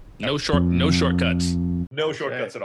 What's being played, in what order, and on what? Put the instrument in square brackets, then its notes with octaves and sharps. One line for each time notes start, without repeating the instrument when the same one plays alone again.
[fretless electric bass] F2